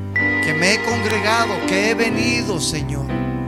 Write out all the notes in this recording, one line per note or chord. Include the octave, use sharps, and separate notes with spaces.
F4 G#4 A#4 B6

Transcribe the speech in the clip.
que me he congregado, que he venido, Señor